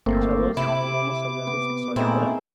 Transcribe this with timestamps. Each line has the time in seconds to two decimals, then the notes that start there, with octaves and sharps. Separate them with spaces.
0.06 G1 A3 A#3 C4
0.57 C3 E4 D6
1.47 B3
1.96 A#2 A3 C4 D#4 E4 G#4